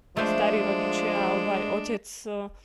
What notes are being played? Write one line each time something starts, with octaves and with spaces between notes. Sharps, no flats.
F3 G#3 A3 D4 C5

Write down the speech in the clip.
starí rodičia alebo aj otec e,